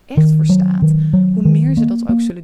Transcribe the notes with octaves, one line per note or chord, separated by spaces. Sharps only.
D#3
F#3
D#3
F#3
D#3
A#3
A#3